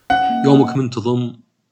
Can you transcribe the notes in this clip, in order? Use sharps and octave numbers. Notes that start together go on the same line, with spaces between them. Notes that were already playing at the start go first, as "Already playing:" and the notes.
C#4 F#5
A#3
D#5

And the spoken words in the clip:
يومك منتظم